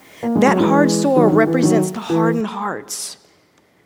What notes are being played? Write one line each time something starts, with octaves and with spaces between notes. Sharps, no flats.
A#3
G#3
F#3
E3 G#3
D#3 F#3
D#3
E3
D#3 F#3
E3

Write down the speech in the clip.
That hard soil represents the hardened hearts.